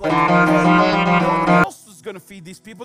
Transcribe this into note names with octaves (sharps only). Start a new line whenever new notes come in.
D#3
D3 E3
D#3 F3
D#3 F3
F3 G3
F#3 G#3
F3 G3
F3 G3
E3 F#3
D#3 F3